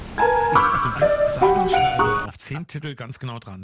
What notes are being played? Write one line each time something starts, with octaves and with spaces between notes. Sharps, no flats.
A#4 B4 G#5 A5 G#6
B5 C#6 D6 E6 F6 G6
D5 D#5
F#4 G4 F#5 G5 B5
F5 F#5 D7 F7
G#4 A#5 C#6 D#6 F#6